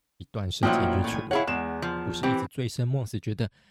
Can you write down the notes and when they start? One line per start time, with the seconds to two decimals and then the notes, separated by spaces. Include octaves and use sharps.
0.63 A1 A#2 F3 F#3 E4 G5
1.04 A2 G#5
1.31 E4 G#4 C#5 F5 F#5 B5
1.47 E2 G#3 E7
1.82 F3
2.23 E3 C4 G4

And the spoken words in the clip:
一段时间去处理，不是一直醉生梦死，觉得